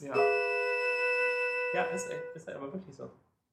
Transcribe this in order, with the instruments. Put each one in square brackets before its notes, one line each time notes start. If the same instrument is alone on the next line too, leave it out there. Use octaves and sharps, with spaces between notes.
[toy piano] G#4 F5 [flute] B4 [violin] E7